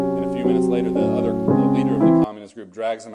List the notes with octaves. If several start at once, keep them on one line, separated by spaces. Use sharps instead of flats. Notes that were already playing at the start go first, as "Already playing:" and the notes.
Already playing: C3 F#3 C#4 F#4
C3 F#3 C4 F#4
A2 F#3 C#4
C#3 G#3 C4
E3 C4 E4